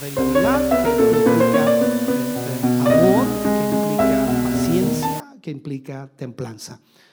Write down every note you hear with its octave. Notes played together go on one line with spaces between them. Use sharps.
C2 C5
C#5
C2
D5
B3 E5
A#4
A#2 A4
A4
A#2 B4
C5
A#2 C#5
D5
B3
B3
B2
B2
D5
C2 D#5
G#3
G#3
G#3
C2 E5
B2
E2
D#3
A5